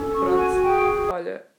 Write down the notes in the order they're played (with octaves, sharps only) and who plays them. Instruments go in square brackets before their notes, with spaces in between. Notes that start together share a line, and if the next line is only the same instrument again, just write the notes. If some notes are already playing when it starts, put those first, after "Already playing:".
Already playing: [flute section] C#4 A4
C#6
F#4
G#5
G#4 G5